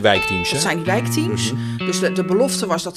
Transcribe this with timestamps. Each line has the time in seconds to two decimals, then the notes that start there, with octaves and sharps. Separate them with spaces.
0.15 A4
0.86 A#2
1.81 F#3